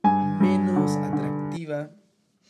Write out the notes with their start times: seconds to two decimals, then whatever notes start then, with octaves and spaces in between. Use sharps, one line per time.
0.04 G2 G#5
0.41 G2
0.76 D3
1.13 D3